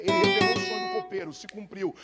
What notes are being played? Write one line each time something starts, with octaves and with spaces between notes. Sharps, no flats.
E4
G4
F#4
F#4